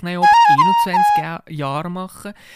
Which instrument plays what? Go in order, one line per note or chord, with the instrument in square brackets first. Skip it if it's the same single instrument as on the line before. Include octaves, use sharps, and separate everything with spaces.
[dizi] G#5
A#5
G#5
C6
A#5
A#5
G#5